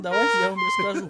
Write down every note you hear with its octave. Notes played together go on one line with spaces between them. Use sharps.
A#4
C6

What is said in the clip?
Давайте я вам расскажу.